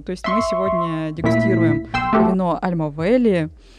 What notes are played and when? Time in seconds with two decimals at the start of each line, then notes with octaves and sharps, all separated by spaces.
0.24 E5 C6 C#6
1.24 A#2 A3 E4 B6
1.93 B1 G5 C6 E6
2.13 A3 F#4 G4 A4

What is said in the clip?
То есть мы сегодня дегустируем вино Альма Вэлли,